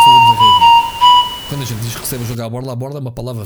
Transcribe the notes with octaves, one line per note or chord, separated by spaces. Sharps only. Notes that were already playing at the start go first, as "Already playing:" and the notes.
Already playing: A#5
B5
A#5
B5